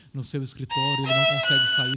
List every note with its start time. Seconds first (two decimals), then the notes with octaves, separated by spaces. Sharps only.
0.71 A#5
1.06 E5
1.46 F#6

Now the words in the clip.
no seu escritório, ele não consegue sair